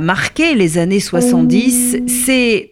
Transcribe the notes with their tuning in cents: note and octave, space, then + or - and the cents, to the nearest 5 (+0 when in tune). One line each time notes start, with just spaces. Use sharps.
B3 -5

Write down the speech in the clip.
marquer les années 70, c'est